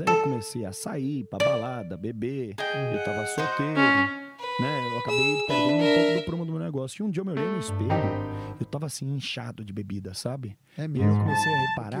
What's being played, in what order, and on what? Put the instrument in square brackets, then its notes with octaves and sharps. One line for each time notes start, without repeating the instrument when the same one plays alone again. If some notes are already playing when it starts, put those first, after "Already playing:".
[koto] A4
D5
[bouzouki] G#4 D#5 G5
[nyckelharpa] F#5
[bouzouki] D#4 F#4 C5
[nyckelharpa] C#4
[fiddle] B4
[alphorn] G#4 [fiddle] E6
[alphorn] D4 [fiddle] B4 E5
[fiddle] A#4 E5
[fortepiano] A3
[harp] G2
[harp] G#1 B5 [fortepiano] C4 D#4 G4
[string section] G#2
A5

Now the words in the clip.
Aí eu comecei a sair para balada, beber, uhum. eu tava solteiro né? Eu acabei perdendo um pouco do prumo do meu negócio. E um dia eu me olhei no espelho, eu tava assim, inchado de bebida, sabe? É mesmo. E aí eu comecei a reparar.